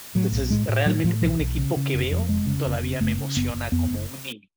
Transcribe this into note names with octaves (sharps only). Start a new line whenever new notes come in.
A2 F#3
B1
A2 G#3
A2
A2 F#3
A2 F3
B1 F3
B1
C#3
C#3
F1
F2
F1 G#3
C#3
F1
C#3
F#1 A3
C#3
F#1 B3
F#1
F2 B3
F#1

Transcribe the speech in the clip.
Entonces, realmente tengo un equipo que veo y todavía me emociona como un niño.